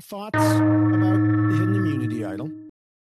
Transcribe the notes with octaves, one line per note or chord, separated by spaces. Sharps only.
A2 D#4